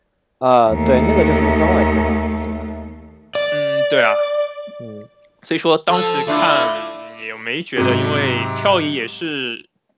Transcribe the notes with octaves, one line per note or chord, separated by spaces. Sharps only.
D#2 A3
D5
F3 A4
A3 D4 E4 F4
G#2 C3 F#3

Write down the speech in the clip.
啊， 对，那个就是一个番外篇吧，对吧？嗯，对啊，嗯。所以说当时看也没觉得，因为漂移也是